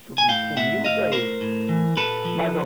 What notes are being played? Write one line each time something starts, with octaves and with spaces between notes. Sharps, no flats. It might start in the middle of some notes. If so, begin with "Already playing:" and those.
G#5
A2 F5 G5
A2 E5 F#5
A2 D#5 F5
A2 A#4 C5
A2
E3
A#2 A4 B4
F3